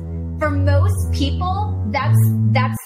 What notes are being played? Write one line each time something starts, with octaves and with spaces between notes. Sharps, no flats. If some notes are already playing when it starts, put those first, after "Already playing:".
Already playing: E2
F#2
E2
F#2
A2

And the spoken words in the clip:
For most people, that's that's